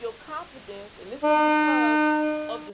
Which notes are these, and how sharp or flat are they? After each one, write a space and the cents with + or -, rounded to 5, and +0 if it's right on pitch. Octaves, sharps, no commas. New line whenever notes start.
D#4 -40